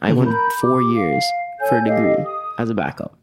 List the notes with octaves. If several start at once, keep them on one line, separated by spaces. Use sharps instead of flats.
A#4 B5 G6
G4 D6
F5
A4 C#5 G#5 G6
G4 A4 D#5 F5
D#6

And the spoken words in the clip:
I went four years for a degree as a backup.